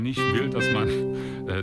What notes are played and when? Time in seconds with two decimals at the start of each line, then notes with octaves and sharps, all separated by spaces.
0.17 C3 G4
0.38 G3
0.59 C3 C5
0.81 G3